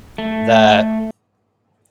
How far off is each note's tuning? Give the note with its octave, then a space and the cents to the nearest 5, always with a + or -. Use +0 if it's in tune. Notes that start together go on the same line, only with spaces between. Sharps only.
A3 +0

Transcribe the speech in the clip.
that,